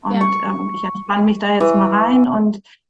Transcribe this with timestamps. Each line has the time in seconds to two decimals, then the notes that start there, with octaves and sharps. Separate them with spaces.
0.21 C#6
1.60 E3